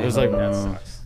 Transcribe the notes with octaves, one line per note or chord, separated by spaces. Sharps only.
C#5
B4
D5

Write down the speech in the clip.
It was like, No. That sucks.